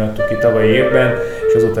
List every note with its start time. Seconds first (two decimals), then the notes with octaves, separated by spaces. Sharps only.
0.19 D5
0.33 D5
0.47 F4
0.60 A4
0.70 C5
0.81 D5
0.91 A#4
1.42 A4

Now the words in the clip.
adtuk ki tavalyi évben, és azóta